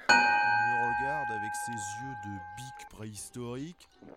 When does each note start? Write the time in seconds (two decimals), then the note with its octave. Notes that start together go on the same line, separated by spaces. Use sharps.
0.09 G#5 A#5 F#6 G6 D#7